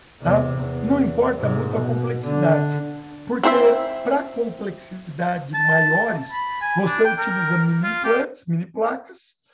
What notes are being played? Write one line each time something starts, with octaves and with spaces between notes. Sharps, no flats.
E2 C3
E2
G#2 C3
B2
D3
C4 E4 C5 C#5 E5
A5
B5
G#5
D4
G5
A#4
F4
G4